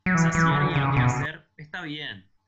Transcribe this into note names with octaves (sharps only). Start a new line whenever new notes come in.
F#3
E3
E3
C#3
D3
C#3
B2